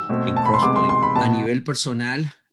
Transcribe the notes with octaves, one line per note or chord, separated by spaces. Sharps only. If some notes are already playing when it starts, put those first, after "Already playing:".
Already playing: E6
B2 A3 C4
A5
B5
C6
C3 G#3 B3 D6
C6
C6
B5
B2 B3 A5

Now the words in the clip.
en Crosspoint. A nivel personal,